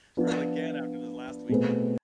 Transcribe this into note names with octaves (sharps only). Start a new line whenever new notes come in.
F3 B3 D4 F4 B4
B2 A3 C4 G#4 B4